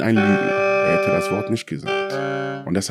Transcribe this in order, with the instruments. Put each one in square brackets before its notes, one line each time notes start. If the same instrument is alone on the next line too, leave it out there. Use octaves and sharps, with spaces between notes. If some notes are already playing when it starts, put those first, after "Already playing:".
[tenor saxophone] G3 [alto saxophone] F#4
[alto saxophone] D5
[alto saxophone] G3 [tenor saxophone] G4
[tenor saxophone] C#3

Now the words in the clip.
ein Lügner. Er hätte das Wort nicht gesagt. Und das